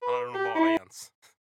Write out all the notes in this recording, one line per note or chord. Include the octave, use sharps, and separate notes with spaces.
B4
G4
E4